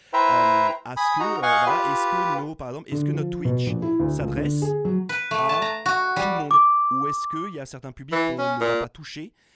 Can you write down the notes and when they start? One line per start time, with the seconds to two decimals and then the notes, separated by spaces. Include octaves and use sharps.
0.13 E4 B4 C5 E5 G5 A#5
0.97 G#5 B5 D#6
1.20 D#4 F#4 A#5
1.43 D#5 F5 F#5 G#5 C#6
1.66 F4 G4 B4
2.92 D3
3.13 F3
3.45 B2
3.66 A#1
3.82 E4
4.00 D2
4.19 C#2
4.37 D3
4.62 G#4
4.85 F#3
5.09 B4
5.31 A3
5.49 A5
5.62 A#5
5.86 F#4
6.16 G3
6.51 D6
8.12 E3
8.38 C#4
8.60 A#2